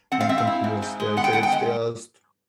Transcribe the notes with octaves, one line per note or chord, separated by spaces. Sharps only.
C4 F#5
F5
C4 E5
F5
E4
G#2
G#2
G#3
B3 F#5
G5
G#2 F#5
G5
G#3